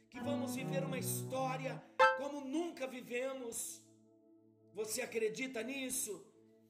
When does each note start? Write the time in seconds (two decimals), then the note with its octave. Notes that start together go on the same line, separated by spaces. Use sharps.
0.15 A2 B3
0.58 D#3 F#3
0.97 B2
1.36 D#3
2.00 C5 A5 E6 G6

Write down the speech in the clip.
que vamos viver uma história como nunca vivemos. Você acredita nisso?